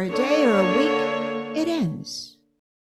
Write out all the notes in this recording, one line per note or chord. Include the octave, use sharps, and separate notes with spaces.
D3 A#3 C#5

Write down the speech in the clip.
a day or a week, it ends.